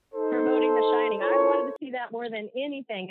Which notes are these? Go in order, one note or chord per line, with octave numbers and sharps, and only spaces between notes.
D#4 A4 C5
E4 F4 A4 A#4 C5 C#5